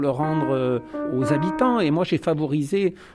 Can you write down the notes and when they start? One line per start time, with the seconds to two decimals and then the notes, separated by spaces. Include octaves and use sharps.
0.23 D#4
0.93 D4
1.22 D4
1.28 D#4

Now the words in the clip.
le rendre aux habitants. Et moi, j'ai favorisé